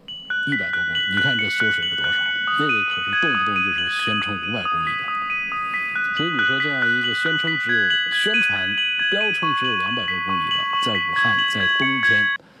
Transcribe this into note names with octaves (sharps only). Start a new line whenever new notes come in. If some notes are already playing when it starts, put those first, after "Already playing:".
F#7
F#6
B6
F#6
F#7
F#6
C#7
F#6
F#7
F#6
C#7
D#6
D#7
F#7
G#6
D#6
D#7
F#7
G#6
D#6
D#7
D#6
B6
D#6
D#7
D#6
B6
F#6
F#7
F#6
B6
F#6
F#7
F#6
B6
G#6
F#7
G#6
D#7
G#6
F#7
G#6
D#7
C#6
F#7
C#6
B6
C#6
F#7
C#6
B6
G#6
F#7
G#6
C#7
G#6